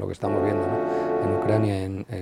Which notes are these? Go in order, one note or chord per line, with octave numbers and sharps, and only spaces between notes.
F2 D3 F3 A3 C#4 F#4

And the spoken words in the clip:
lo que estamos viendo ¿no? en Ucrania, en,